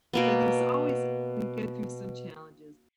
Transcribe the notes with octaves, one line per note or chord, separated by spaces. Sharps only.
B2 A#3 B3